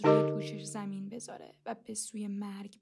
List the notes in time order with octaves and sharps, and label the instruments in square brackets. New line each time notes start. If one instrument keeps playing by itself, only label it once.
[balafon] D3 D#4 G4 A#4 D#5 D6